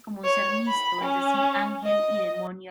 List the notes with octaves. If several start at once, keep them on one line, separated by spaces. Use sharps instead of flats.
C#5
B5
C#4
D#5